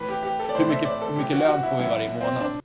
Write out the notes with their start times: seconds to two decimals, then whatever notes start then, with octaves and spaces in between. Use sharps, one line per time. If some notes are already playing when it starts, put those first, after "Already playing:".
Already playing: A2 E3 B4
0.08 G4
0.23 G4
0.40 A4
0.49 D5
0.55 A2 E3 C5
0.70 E5
0.85 D5
1.02 A4
1.16 F#2 E3 G4
1.33 F#4
1.48 F#4
1.63 E4
1.79 F#2 E3 E4
2.21 C4
2.40 D4